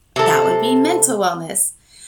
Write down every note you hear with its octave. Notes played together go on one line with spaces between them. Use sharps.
C3 A4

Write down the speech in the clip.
That would be mental wellness